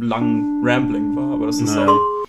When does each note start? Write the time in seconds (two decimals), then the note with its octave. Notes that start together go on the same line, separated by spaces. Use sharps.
0.21 D4
1.87 G#4 C6